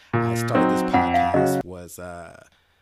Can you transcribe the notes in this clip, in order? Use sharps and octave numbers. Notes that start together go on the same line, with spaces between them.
A#2
F#3 C4 D#4 F#4
F2 F#5
F5
C#3 F#3 C#4 F#4 D#5